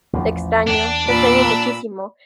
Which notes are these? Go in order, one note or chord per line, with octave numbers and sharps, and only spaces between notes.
A1 E2 F3
E2 D4
A#2 B5 E6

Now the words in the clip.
Te extraño, te extraño muchísimo.